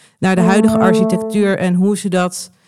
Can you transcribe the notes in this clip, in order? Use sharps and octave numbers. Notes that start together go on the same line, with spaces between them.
A3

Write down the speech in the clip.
naar de huidige architectuur en hoe ze dat